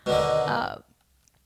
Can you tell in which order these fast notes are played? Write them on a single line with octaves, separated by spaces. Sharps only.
B2 D3 D#3